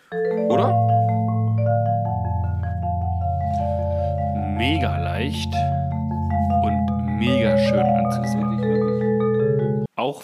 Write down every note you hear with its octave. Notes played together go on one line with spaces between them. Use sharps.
F3 A4
B4
A3
D5
A2 F5
A2 F5
F3 F5
A3
A2
A2
D5
D3 F5
F3 F5
F2 F#5
F2
D3
F3
F2 F5
F2 F#5
C#3 F5
G#3 F5
F5
F2 D5
F2 D5
D5
C#3 F5
G#3 F5
F2 F#5
F2 F5
C#3 F5
F3
A3
F2
C#3 F5
F3
A3
F2
G#3 F5
B2 F5
G#3
B2
G#3
B2 C#5
G#3 C#5
B2 D5
F#5
G#3 F5
B2
G#3
B2
B4
G#3 A4
B4
B2
B4
G#3 A4
B2 A4
A4
C#3 G#4
G#3 F#4